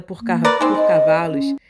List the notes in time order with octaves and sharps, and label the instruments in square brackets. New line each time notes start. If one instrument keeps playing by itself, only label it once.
[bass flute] A#3
[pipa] A#4 B4 D5
[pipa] G#3 C4 [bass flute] D#4
[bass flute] D#5
C#4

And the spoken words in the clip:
por, por cavalos